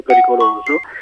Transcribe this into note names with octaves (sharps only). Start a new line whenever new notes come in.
F#5
C#6
C7